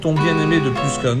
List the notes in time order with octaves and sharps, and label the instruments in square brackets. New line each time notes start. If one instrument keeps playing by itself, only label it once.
[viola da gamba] G#3 [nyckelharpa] F#4 [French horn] G4 [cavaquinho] B5
[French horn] B3 [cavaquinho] F4 C#5 [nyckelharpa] E5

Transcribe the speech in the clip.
ton bien-aimé de plus qu'un